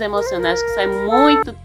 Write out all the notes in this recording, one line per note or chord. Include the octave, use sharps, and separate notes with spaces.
A#4
C5
A#4
A4